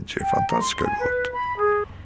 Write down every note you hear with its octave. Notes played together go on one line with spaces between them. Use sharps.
G5
A#5
C6
G#5
B4
B5
G#4